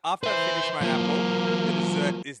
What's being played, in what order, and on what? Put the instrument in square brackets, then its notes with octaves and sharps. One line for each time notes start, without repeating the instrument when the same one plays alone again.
[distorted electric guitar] B4 E5 [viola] C5
[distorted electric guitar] F#3 F4 [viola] A#3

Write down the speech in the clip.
after I finish my apple, the dessert is